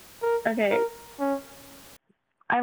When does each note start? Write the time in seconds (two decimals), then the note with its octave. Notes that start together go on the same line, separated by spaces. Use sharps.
0.22 A#4
0.71 A#4
1.19 C#4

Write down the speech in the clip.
okay. I